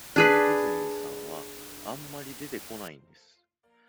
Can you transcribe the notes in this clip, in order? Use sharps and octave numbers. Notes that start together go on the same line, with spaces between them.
D4 G#4 B4